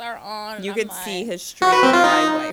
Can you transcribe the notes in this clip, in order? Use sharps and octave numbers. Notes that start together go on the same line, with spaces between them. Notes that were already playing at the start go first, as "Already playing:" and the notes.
F#4
B4
C4
F4
D#4